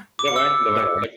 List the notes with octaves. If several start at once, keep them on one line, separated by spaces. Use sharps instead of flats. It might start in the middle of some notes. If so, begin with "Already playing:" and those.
D6
C#7
E6